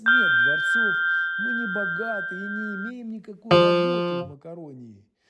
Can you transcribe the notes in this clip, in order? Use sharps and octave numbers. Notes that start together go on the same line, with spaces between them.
F6 G6
F3